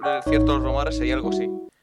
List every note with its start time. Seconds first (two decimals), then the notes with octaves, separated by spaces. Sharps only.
0.02 D5 F#5 G5 C#6
0.26 A1 D#4 C#5
1.23 G3 E4 F#4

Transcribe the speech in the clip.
ciertos rumores sería algo así.